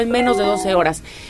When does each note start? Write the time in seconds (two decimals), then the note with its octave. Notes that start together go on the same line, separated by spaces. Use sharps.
0.11 B4
0.19 F#5
0.27 G4
0.44 E4 F#5
0.61 E4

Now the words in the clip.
en menos de 12 horas.